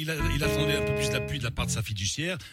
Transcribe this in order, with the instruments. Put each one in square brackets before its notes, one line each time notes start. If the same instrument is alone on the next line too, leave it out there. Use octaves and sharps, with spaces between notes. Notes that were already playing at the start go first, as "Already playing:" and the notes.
[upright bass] F#1 E2 [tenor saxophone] E4
[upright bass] D#2 C#3 [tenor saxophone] G#3
[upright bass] F2 C3